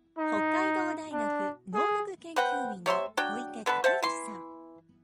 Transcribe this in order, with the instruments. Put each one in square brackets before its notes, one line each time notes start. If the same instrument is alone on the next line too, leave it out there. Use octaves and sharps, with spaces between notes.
[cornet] D#4
D4
G#4
[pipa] C4 B4 F#5 G5
C3 C#5 E5 C6
F#3 D4 G5
D3 B3 A4 B4
C5 E5 F#5 A5
E3 C6